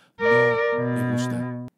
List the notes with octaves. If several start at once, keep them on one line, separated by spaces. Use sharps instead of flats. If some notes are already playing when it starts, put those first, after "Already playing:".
A#4 D5
B2